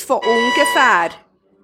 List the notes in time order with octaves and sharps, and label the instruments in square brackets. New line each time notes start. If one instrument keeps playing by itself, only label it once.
[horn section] A#2 C#5 B5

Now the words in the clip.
von ungefähr,